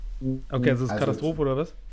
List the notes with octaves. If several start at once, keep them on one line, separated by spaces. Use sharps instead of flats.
C3
B2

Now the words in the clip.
Okay, also das ist Also- Katastrophe oder was?